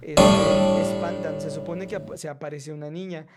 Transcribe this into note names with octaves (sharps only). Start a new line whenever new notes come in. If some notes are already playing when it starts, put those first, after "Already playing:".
A2 G3 D4 C#6 D#6